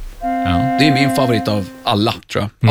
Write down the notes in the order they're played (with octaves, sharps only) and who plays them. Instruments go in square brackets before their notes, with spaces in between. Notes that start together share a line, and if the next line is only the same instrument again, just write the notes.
[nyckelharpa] C4 [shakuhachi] F5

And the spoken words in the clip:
ja. Det är min favorit av alla, tror jag.